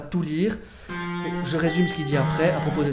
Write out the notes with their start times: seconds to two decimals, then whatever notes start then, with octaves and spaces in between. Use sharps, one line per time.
0.90 F3
1.67 G4
2.12 F#2 D#3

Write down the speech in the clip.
tout lire, mais je résume ce qu'il dit après à propos de